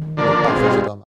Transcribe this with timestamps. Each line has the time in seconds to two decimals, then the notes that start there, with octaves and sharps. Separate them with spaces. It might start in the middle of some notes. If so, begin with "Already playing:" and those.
Already playing: D#3
0.17 D3 F3 A#3 D4
0.46 B2 G#3 C4 F4
0.56 E3
0.66 G3